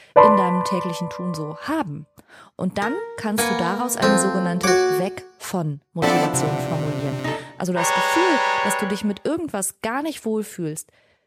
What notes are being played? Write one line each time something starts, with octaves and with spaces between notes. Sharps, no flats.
B4 D5 A5 B5 C6
A#4
A#3 B4 F#5 G#5
F3 A3 C4
F#4 C#5 F#5 D6
F3 B3 C4 D4 E4 A4 D5 F#5
C3
D#4 A4
G3 G#3 B4 C#5 A#5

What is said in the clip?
in deinem täglichen Tun so haben. Und dann kannst du daraus eine sogenannte Weg von Motivation formulieren. Also das Gefühl, dass du dich mit irgendwas gar nicht wohlfühlst,